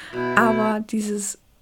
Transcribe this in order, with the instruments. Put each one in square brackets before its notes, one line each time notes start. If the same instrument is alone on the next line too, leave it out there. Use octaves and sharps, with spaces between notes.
[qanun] B2 [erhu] E4
[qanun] B2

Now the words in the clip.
Aber dieses